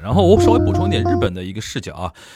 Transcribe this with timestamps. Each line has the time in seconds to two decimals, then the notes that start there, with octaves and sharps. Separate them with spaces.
0.12 F#2
0.37 F4
0.44 D#4
0.59 F#2
0.74 F4
1.05 F4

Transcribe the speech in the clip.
然后我稍微补充一点日本的一个视角啊。